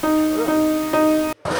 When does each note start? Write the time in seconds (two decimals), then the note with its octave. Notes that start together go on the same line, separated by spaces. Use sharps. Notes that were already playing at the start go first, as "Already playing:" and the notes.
0.03 D#4
0.48 D#4
0.93 D#4